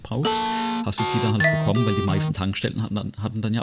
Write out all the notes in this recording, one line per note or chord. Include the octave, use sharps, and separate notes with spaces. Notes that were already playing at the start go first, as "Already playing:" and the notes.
A#3 A4 A5
F#4 A5
D#3 E5 A6
G4
D#3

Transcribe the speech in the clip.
brauchst, hast du die da halt bekommen, weil die meisten Tankstellen hatten dann, hatten dann ja